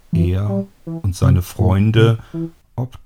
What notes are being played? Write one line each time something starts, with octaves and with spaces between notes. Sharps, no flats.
E3
G3
E3
C3
A2
C3
E3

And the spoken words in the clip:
er und seine Freunde, ob